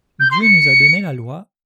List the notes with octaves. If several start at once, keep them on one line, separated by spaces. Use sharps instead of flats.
G6
C6
C#7